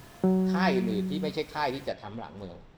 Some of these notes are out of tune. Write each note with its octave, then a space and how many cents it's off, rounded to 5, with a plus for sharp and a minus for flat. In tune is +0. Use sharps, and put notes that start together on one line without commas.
F#3 +20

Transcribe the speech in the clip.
ค่ายอื่นๆที่ไม่ใช่ค่ายที่จะทำหลังเมือง